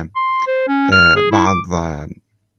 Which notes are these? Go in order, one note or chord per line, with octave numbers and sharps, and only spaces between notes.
C6
C5
C#4
F6
G#4
E4
D6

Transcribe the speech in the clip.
آه، بعض